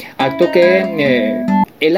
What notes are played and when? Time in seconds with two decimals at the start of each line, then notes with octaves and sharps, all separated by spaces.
0.20 C#4 E4
0.42 D#4
0.62 G#3 E4
0.80 E4
0.84 F4
1.06 B3 E4
1.48 G3 D4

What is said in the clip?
acto que... Eh, el